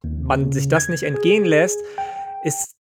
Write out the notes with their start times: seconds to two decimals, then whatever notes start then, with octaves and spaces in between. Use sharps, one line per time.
0.04 D#2
0.32 C#3
0.76 G#6
1.14 G#4
1.98 G5